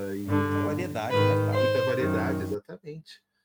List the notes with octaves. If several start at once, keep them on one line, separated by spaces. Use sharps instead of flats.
G2 D3
G#2 D#3 B4
C5
F#2 D#3